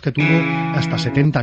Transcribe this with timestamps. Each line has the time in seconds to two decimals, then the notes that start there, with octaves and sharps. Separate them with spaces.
0.19 C#3 E3
1.09 C#3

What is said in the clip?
que tuvo hasta 70